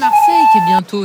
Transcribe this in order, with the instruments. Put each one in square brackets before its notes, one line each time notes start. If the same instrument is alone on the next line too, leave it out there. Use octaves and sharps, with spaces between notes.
[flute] A5
G#5
G#5
A5